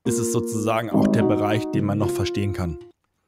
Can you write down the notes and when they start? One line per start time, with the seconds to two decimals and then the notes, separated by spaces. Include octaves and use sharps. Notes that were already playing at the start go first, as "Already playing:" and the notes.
0.05 A#3 F4
0.91 G#1 G3 D#4
1.18 D#4 F#4
1.74 F#1
2.02 F4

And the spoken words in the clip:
ist es sozusagen auch der Bereich, den man noch verstehen kann.